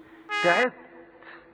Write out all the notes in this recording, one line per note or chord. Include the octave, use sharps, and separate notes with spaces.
G#4